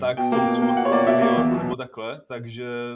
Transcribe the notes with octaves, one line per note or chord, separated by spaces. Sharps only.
B2 G5
A#3 G5
B2
A#3
G5
B2 F#5
C#5
A#3 D5
B2 E5
A#3
E2
B2 F#3